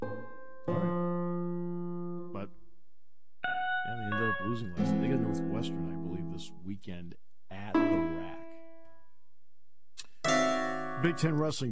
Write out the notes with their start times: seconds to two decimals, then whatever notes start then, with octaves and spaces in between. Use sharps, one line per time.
0.02 C5
0.68 F3
3.44 F#5
4.12 C#5
4.77 E3 G#3 B3 C4
7.74 E4
10.25 D#3 C4 F#4 C#5 D5 E5 F5